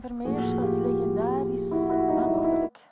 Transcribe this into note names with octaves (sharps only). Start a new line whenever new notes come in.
A2 F3 A#3 F#4 G#4
F4 G4
E4 F#4
E4 F#4
D#4
E4
E4